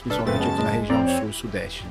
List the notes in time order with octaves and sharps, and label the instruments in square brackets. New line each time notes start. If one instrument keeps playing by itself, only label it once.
[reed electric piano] C2 D4 F6 [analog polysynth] A4 [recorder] B4
[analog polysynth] F#2 C#3 A6 [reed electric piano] A#2 A3 C4 [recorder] B4
[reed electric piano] G#3 B3 C#4 [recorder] A5
[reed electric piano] G#3
[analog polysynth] F2 [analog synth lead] C4 [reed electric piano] D5 [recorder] A#5
[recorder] C#5